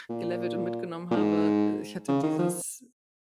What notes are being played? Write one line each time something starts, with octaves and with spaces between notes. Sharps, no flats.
A#2
A#2
G#2
C#3
D#3
F3